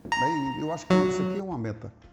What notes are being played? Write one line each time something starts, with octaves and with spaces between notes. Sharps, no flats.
A#5
F#3